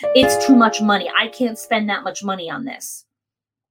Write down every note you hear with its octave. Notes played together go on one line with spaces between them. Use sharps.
D5
F4 G#4